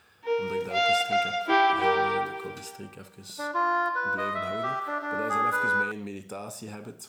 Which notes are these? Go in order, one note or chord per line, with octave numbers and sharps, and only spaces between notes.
A#4
F5
F5
E4 G4
G4 A#4
D4
F4
B4
D#5
E5
G4
D4
D4
G#4
B4